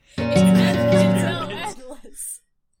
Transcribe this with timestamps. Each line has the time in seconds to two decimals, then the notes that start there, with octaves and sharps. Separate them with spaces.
0.18 A#2 C#4
0.36 F#3
0.55 A#2
0.74 A#2
0.92 F#3